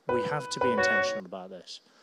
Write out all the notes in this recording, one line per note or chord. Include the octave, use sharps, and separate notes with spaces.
B4
B4
F#4 C#5
C#5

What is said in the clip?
We have to be intentional about this.